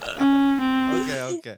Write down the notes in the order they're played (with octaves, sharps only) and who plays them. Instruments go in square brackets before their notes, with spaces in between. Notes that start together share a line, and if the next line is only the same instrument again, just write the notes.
[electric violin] C#4
C4